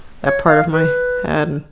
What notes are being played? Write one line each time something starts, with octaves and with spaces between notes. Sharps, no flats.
C#5
F5
B4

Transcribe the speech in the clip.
that part of my head.